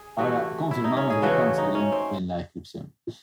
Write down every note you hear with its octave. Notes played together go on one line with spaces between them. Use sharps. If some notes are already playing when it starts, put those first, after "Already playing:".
Already playing: G#4
C3 E3 A3 F#4
E4
D#4
C#4
G#4
C#3 E3 A3 F#4
D#4
C#4
C4